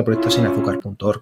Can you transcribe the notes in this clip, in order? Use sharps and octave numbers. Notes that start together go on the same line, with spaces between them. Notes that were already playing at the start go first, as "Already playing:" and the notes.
C#4 E4 F4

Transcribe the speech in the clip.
el proyecto sinazúcar.org,